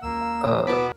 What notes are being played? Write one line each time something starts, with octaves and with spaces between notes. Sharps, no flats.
A#3 E6
B2 B3 A5 B5 D6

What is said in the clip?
呃，